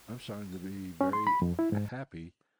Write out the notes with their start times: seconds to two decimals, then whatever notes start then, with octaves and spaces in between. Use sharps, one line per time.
1.01 C#4
1.13 C6
1.27 B5
1.42 F2
1.59 E4
1.72 G#2